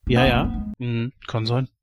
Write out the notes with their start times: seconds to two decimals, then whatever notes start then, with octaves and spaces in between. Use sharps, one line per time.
0.07 A3
0.16 B3
0.26 A3
0.35 B3
0.44 A3
0.54 G#3